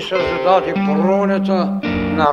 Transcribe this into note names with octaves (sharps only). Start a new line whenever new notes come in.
G4 C5
G3
F#2 A#3 D4